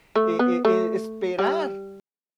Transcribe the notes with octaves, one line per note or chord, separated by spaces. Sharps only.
A3
B3
A3
G3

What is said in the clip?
eh, eh, eh, esperar,